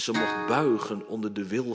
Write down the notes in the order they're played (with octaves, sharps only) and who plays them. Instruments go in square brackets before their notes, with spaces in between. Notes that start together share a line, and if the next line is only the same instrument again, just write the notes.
[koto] D#4 F#4 G#4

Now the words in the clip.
ze mocht buigen onder de wil